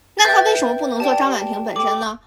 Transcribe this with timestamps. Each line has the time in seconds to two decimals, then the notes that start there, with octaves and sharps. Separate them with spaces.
0.19 A6
0.24 B4 E5 G5 G6
1.00 G4 D5 G5 A5
1.76 A4 G5 D6